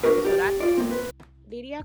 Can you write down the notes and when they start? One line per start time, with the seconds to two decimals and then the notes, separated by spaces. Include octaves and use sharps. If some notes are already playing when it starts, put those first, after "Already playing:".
0.04 D4 D#4 F#4 A#4 B4
0.25 G4 D5
0.60 F4 D5
0.78 A#3 C4
0.91 B4